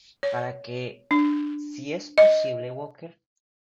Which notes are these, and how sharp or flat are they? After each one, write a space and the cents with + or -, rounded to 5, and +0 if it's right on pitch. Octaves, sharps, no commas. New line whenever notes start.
C#5 +20
D4 +10
D#5 +10